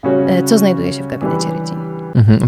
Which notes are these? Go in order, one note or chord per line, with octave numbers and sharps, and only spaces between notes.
C#3 G3 C#4 F#4 C#5
E3 G3 D4 G4 B4